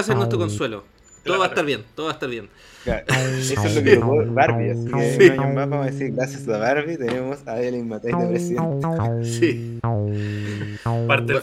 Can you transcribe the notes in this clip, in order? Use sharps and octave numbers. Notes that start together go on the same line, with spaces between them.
C3
A#2
G#2
C3
G#2
A#2
G#2
A#2
G#2
A#2
A#2
C#3
C#3
F3
E3
C#3
E3
G#2
A#2
A#2
G#2
A#2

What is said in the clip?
a ser nuestro consuelo. Todo va a Claro. estar bien, todo va a estar bien. Claro, Eso es lo que tocó Barbie, así que Sí. un año más vamos a decir, gracias a Barbie tenemos a Evelyn Matei de presidente. Sí. parte del